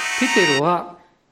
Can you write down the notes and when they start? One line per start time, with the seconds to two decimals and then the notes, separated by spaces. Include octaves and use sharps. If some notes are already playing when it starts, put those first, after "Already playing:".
Already playing: A3 C4 D#4 F#4
0.25 A#5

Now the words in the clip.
ペテロは